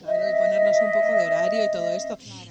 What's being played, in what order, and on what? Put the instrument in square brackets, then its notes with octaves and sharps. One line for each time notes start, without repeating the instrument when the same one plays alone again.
[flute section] D#5 E5